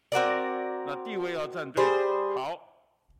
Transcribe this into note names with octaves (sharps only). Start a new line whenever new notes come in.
C4 F#4 A#4 D5
G3 G#4 C5